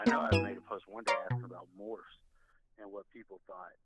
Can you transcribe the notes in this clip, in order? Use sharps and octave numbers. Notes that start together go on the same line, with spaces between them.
A#3 B3 D#5 A#5
G2 B3 E4 G#5 D#7 E7
C#5 D5 F5 A#5 C6 D6
B2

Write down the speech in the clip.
I know I've made a post one day asking about morphs and what people thought.